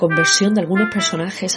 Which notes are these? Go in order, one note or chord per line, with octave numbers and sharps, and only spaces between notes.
G4
F4
E4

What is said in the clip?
conversión de algunos personajes